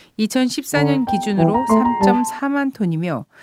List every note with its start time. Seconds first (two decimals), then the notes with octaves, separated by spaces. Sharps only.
0.75 D3 A#5
1.07 G5
1.38 E3 G5
1.54 A#5
1.69 A3 C6
1.85 A#5
2.01 G3 A5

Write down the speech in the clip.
2014년 기준으로 3.4만 톤이며